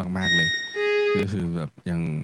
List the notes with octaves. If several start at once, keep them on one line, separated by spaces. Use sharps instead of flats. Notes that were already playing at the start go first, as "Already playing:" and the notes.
A#6
G#4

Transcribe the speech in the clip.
มากๆเลยก็คือแบบย่าง